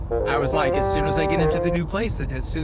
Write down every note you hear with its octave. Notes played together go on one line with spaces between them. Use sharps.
A#2
G#2
A#2
C3
G3
F3
G3
D#3
F3